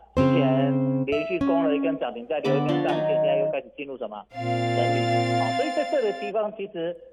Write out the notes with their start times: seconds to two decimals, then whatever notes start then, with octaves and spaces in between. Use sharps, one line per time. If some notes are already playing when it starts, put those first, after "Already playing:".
0.17 C#3 C4 C5
1.12 E5
1.41 C#4
2.45 D3 B3 B5 D6
2.69 F3 D4 C#5 C6
2.88 D#3 F#3 D#4 G#5
4.33 A#2 C4 F5 A6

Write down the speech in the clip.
之前连续攻了一根涨停，再留一根上影线，现在又开始进入什么整理？好，所以在这个地方，其实